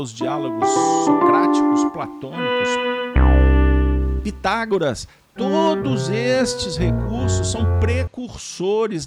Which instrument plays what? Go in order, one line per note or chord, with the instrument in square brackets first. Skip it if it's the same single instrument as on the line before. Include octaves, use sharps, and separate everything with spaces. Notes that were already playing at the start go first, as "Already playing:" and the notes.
[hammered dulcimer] E4
G4
E3
D4
F4
[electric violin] B3 B4
[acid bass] C2 [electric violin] D4
[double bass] G3
C3
B3
A#1
F#2
F2